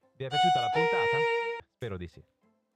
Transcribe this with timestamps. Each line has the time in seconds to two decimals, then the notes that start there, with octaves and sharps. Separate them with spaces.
0.31 F#5
0.73 A#4